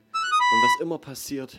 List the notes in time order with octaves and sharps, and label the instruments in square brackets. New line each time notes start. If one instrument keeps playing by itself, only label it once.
[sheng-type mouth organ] E6
F#6
D#6
B5